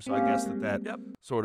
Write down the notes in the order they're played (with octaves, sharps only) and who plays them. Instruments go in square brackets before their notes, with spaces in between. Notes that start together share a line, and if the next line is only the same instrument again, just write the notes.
[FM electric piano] C4 [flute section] C#4 G4 C5 F5
[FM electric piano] A#3
G#3
G3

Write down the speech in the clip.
so I guess that that Yep. sort